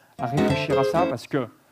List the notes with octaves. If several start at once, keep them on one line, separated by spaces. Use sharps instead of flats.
A#3
G#3 B3 C#4 D#4 E4 F#4
D3 C5 E5 A5
G#4 C5
A3 C#4 E4 C5